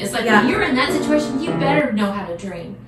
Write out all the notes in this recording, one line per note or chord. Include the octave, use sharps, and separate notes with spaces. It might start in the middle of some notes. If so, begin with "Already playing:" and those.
Already playing: C#3 F#3 A#3
C#3 F#3 B3 D#4 F#4
C#3 F#3 A#3 D4
C#3 E3 G3